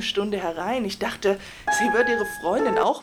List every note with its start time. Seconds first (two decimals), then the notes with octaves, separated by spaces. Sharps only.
1.67 G#5
2.59 A4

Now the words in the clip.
Stunde herein. Ich dachte, sie würde ihre Freundin auch